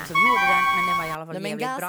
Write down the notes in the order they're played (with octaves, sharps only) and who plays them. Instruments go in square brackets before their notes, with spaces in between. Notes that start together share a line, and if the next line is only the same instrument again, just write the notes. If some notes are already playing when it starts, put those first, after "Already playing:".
[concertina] C#6
B5
G5
C#6